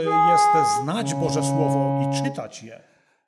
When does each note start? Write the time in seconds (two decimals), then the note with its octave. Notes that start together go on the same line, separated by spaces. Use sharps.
0.05 G#4
0.96 C#3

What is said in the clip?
jest znać Boże Słowo i czytać je,